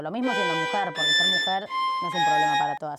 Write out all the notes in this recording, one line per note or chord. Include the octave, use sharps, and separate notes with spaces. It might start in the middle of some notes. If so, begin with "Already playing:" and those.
B4 G5
A6
C6
G#5 A#6